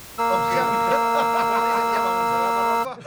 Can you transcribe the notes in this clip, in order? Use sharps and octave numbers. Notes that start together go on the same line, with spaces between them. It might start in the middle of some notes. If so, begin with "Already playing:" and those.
A#3 E6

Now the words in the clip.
Ok. Ya, como dice, ya vamos a la barbacoa.